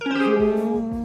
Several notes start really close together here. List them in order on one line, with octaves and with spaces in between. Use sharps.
A#4 C#4 C5 G4 G#4